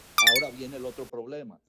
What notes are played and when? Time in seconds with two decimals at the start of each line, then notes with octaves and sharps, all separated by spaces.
0.18 D6
0.27 A6
0.36 C#7